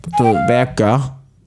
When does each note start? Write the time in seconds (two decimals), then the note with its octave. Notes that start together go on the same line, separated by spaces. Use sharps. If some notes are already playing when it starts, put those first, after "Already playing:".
0.14 G#5
0.24 G5
0.34 F5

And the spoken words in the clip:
du ved, hvad jeg gør,